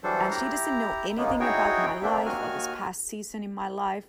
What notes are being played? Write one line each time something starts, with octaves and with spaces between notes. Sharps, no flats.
E3 F#3 G3 D4 A4 C5
E4 G4 A#5
D#2 C#3 G#3 A#3 B3
D#4 E4 F#4 G#4 C#5 G5
A#3 C4 D4 E5
D#2 D#3 F#4 G#5 F6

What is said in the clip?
and she doesn't know anything about my life or this past season in my life.